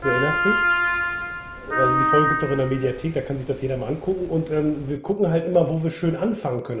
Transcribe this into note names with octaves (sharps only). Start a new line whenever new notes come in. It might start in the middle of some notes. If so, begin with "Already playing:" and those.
F4
D#4